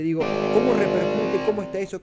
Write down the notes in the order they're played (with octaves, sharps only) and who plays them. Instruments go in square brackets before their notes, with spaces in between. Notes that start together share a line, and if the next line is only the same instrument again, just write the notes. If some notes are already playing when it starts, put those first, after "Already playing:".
[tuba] G#1 [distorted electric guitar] C4 D5